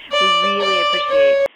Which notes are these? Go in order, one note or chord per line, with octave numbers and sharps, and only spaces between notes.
D5
D5
C#5